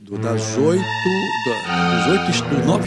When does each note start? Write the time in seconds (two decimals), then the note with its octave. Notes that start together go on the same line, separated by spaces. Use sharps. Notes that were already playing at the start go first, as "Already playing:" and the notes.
0.11 A2
0.75 A5 A#5
1.62 F2 F#5 G5 D#6 F6
2.26 E2 A#2